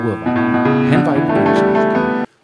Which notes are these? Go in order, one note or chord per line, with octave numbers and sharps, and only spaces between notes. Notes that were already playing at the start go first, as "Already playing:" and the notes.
Already playing: A2
B2
A2
B2
C#3
D3
E3
A3
G3
A3
G3
A3
B3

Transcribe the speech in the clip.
ordet var Gud. Han var i begyndelsen hos Gud.